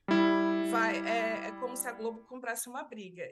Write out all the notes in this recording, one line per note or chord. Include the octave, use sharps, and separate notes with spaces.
G3 E4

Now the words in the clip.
Vai, é, é como se a Globo comprasse uma briga.